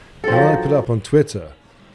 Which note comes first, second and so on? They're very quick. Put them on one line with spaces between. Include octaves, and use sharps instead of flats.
A4 C4 F3 F#3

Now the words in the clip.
and then I put up on Twitter.